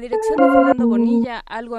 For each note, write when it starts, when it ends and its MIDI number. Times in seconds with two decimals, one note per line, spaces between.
0.13 0.37 69
0.38 0.72 61
0.38 0.72 72
0.38 0.72 77
0.78 1.24 58